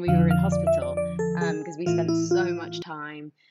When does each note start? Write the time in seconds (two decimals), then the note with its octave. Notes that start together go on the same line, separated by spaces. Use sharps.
0.07 F2 D3 F3 F5
0.31 F5
0.52 D5
0.67 E5
0.82 D5
0.97 D5
1.19 A4
1.41 G#4
1.86 A2 E3 F4
2.08 E4
2.31 F4